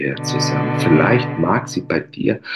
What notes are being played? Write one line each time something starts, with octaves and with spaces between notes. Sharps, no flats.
B2 D3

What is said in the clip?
ja zusammen. Vielleicht mag sie bei dir